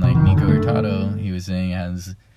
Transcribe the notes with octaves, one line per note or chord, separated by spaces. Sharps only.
B2
D#3
F#2
D3
A3